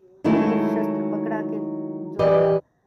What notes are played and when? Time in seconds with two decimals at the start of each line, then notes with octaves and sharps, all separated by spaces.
0.24 D#3 F#3 G#3 A3 E4
2.19 E3 G4 B4 D5 D#5